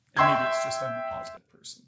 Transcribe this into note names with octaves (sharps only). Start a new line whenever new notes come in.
E5 G5 C6 E6 G6 G#6